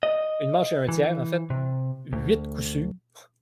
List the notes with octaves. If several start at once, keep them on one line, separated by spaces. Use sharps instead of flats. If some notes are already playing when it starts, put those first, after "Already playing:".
D#5
E3
C3
D2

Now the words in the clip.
Une manche et un tiers, en fait. Huit coups sûrs.